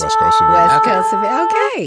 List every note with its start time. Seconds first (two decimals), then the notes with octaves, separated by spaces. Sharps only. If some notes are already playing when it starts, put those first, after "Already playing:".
Already playing: A4
0.84 G#4
0.90 A4
1.53 G#4